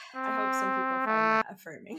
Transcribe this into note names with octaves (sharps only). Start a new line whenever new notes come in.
C4
A3